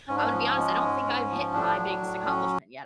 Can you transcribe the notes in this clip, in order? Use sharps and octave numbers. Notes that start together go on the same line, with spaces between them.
G#2 C#4
D4
C#4
F3
G#3
G#2
G#2
F3
A2 D4
F#3
A2
F#3 C#4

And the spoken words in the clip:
I'm going to be honest, I don't think I've hit my biggest accomplishment yet.